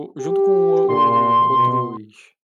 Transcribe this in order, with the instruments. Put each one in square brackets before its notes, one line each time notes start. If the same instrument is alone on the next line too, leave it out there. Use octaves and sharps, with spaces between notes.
[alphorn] G4
[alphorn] A#2 [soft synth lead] C6
[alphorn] B2